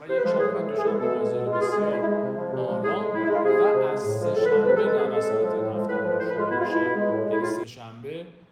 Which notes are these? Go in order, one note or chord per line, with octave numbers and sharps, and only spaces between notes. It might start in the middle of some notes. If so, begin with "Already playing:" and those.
C3 C5
B4
F3 G#3 A4
A2 G#4
E3 G#3
A2 A4
G#4
E3 G#3 A4
B2 A4
G#3
B2
G#3 F4
B2 G#4
G#4
G#3
F4
B2 E4
E4
G#3
C3
F3 G#3
C3
F3 G#3
A2 G#4
G#3
A2 E4
E4
G#3
F4
C3 G#4
G#3
C3
G#3
A2
F3 G#3
A2 A4
B4
F3 G#3
C3 B4
A4
G#3
A4
C3 G#4
G#3 A4
A2
F3 G#3
A2
F3 G#3
A2 B4
F3
G#3
A2 C5
B4
F3 G#3 F4
B2 E4
F4
G#3
E4
B2
G#3
A2
G#3
E4
A2 F4